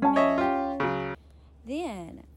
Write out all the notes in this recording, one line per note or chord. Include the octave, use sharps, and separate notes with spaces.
C#4 A5
C#5 D#5 E5
F4 G4
C#3 F#3